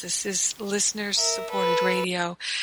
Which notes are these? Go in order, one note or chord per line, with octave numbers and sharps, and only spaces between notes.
A#4 E5
A4 B4